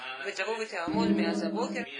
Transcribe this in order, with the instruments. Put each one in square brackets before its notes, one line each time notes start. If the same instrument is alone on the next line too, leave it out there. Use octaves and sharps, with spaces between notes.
[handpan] D#4
G3
E4
G#3